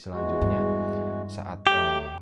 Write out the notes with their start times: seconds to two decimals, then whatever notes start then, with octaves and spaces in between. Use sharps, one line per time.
0.12 E2 G#3 F#4
0.41 G2
1.67 F#3 A3 G4